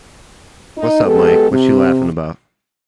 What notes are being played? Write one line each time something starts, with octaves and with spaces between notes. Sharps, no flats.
D#4
G#3 B3 G4 A4
C3